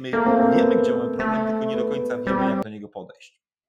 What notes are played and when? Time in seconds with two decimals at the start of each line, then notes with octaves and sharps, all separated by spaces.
0.13 A3 A#3
0.26 C4
0.39 C4
0.53 B3
1.20 A3
1.74 B3
2.27 G3 C4